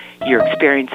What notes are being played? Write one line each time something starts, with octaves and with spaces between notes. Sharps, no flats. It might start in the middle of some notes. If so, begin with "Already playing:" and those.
E5
F5
E5
D#5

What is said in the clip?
your experience.